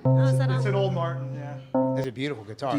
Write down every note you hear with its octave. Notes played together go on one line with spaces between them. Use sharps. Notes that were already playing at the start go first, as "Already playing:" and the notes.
C3
C3